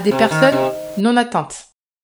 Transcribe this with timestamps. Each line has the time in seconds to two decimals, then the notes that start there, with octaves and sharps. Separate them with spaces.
0.11 C3
0.31 D#3
0.52 C3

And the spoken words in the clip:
des personnes non atteintes.